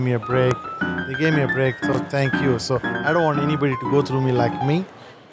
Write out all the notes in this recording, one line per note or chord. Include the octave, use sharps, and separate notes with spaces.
D#6
D#2 D#3 F#3 E6
D#6
E6
F2 D3 F#3 F#6
G6
G6
G6
C#2 C#3 F3 G#6
A6
A#6
G2 D3 F3 G#6
G#6
F2 D3 F#3 G6
C2 A#2 F#3 G#6
G6
F#6
G6
F2 D3 F3 E6
D#6
C6
F#2 D3 F#3 B5
A5
G2 D3 F3 G#5
G#5
G5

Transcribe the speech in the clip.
me a break. They gave me a break, so thank you. So I don't want anybody to go through me like me,